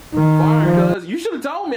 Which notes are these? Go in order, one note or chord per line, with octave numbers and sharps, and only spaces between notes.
D#3
F3